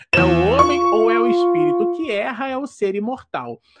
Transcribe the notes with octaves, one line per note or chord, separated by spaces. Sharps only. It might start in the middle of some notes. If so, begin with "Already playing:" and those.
E2 E7
F4 C#6